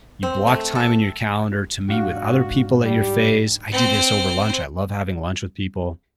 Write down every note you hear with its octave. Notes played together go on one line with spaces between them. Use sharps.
C4
A3
A4
G#2 D4 F#4 F5
G3
C4 C5